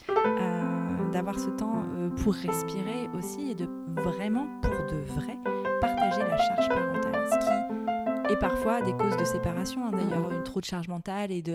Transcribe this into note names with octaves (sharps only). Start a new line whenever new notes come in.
G4
A4
A3 B4
C4
G3
C4
F3
C4
E3 A4
B3
G3
C4
G3 B4
B3
B4
G3 C5
B3
G3 B4
C5
B3 F5
G5
F5
C5
A3 D5
E5
F5
C4 E5
B4
C5
A3 C5
D5
C4 E5
E5
F5
A3
F5
C4 E5
D5
B3 C5
C5
B2 B4
A4
B4
A3 C5
C4
G3 A4
B4
C4 C5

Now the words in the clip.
Euh, d'avoir ce temps euh, pour respirer aussi et de vraiment, pour de vrai, partager la charge parentale. Ce qui est parfois des causes de séparation, hein, d'ailleurs, une trop de charge mentale et de